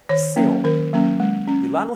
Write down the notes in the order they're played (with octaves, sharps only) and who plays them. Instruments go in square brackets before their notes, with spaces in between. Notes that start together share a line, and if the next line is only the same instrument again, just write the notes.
[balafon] D#3 C#5
F#3 A#3 C#4
D#3 A#4
F#3 A#3 C#4
G#3
C#4